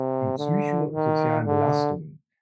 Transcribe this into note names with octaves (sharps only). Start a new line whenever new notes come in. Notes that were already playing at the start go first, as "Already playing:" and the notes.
Already playing: C3
D3
D#3
D3